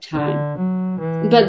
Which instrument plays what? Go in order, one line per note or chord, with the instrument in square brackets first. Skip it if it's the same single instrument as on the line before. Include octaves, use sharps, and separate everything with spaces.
[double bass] D3
F#3
E3